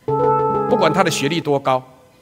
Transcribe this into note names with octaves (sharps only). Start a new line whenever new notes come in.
C#3 A4
B4
A4
C#3
A4
G#3 G#4
G#3 A4
G#3
G#3